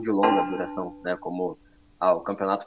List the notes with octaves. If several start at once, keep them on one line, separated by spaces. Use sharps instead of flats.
D4 B4 A5 C6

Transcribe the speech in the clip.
de longa duração, né? Como ah, o Campeonato